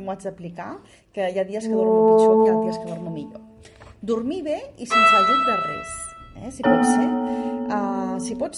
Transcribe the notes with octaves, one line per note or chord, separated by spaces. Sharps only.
A3
E5
A#3 B3 A4 C#5 A#5